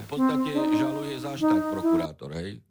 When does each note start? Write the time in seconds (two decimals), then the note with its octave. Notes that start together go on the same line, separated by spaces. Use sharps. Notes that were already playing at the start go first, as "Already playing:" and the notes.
0.16 C4
0.54 D4
0.58 D#4
1.41 D#4
1.82 E4